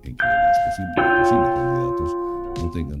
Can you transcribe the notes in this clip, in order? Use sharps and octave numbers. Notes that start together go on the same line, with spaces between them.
F5 G6
F4 C#5 G5 E6 G6